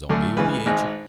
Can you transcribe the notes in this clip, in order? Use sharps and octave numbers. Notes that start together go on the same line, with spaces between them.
F#2 D3 A3
C#2 C#3 E3 B4
G#1 G#2 G#3